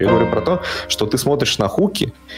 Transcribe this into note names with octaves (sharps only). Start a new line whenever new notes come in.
F2 C5 A#5